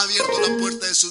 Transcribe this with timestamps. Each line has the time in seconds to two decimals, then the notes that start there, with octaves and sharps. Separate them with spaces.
0.20 C5
0.29 A#4
0.38 G#4
0.47 A#3